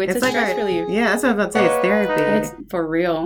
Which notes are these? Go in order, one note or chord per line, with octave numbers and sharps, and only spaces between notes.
G#4
A#3 B4 C#5 D#5 F#5
D#4